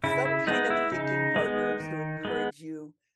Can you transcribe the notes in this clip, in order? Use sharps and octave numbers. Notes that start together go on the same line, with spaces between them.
C#3 E4
E4
G#3 B3 D#4
E4
C#3 D#4
G#3 B3
D#3
G#3 B3